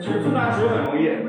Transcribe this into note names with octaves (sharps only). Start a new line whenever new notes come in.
A#2 D#3 G#3 D#4 G4 A#4
A#2
G#2
G#2